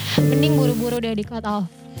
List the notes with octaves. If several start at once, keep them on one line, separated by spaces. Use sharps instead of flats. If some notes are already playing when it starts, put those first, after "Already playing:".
D3